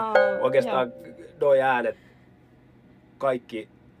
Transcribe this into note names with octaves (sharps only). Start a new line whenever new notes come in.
C5 D5 G5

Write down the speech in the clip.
Aa, Oikeastaan noi äänet, kaikki